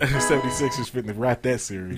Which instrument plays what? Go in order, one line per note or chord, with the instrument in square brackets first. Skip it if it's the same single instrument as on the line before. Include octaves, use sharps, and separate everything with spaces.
[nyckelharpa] B3 [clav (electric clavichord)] D#4 E4 G#4 [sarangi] B5